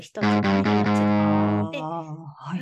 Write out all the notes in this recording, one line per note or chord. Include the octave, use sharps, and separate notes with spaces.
G#2
G2
G#2
G#2